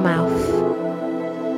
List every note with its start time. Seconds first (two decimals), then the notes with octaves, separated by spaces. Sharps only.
0.15 B2 A4
0.26 G#4
0.38 F#4
0.48 F4 G#4